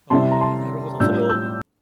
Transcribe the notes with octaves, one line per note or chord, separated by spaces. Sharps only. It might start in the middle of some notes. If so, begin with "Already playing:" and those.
C3 G3 C4 E4 A5 C6
A#5
A5 C6
A2 G3 D4 F4 E6 G6
E6 G6